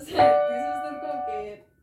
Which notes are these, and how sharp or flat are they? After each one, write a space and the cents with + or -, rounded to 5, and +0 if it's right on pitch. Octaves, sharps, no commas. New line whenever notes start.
D5 +0 F#5 +0